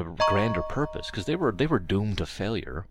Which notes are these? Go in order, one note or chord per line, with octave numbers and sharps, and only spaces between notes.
D#5 A#5 C#6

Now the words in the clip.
a grander purpose because they were they were doomed to failure.